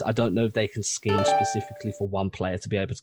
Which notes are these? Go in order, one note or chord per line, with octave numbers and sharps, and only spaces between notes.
A4
D5
G5